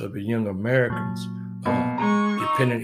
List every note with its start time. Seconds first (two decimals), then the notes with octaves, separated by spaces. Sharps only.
0.90 A#2 F#3
1.65 B2 A#3
1.98 G#3 A#5 C#6
2.40 D#4 C#6 E6